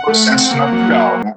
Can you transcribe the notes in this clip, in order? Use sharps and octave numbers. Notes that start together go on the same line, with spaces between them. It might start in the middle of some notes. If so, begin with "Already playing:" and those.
Already playing: F#5
A3
C4
A#3
F#3
A#3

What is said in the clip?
processo natural. Né?